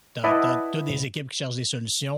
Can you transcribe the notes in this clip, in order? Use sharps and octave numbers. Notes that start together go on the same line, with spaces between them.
E4 B4 D5 D#5 F#5 A5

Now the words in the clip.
as, as, des équipes qui cherchent des solutions.